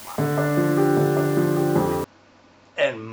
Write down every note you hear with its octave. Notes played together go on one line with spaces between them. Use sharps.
D3
D4
F3
G4
D3
D4
F3
G4
F2